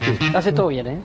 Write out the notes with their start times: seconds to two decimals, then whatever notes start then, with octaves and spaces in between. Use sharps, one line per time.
0.02 A#2
0.21 D#3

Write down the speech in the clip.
Sí. Hace todo bien, ¿eh?